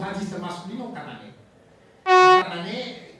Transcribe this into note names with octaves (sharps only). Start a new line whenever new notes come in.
F#4